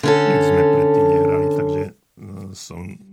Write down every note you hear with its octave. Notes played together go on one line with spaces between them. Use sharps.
D3 C#4 A4